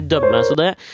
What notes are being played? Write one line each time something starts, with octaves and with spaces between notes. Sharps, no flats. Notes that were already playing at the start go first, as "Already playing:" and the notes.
Already playing: F2
C#5
C5
A#4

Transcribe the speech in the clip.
dømme. Så det